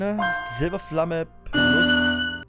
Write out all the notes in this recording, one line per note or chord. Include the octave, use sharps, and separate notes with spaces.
F5 C6 G6
E2 D4 F#6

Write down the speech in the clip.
äh, Silberflamme plus